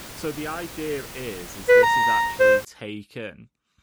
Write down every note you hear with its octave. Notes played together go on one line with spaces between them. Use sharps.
B4
A#5
C5